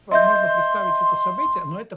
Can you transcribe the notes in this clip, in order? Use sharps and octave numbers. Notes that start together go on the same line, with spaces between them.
D#5 E5 C6 G6